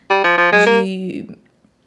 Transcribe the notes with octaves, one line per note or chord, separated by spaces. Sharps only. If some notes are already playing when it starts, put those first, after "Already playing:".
G3
F3
F3
G#3
A#3